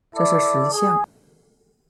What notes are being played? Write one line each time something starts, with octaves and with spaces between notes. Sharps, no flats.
E4 A4 D5
G#4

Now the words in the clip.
这是实相。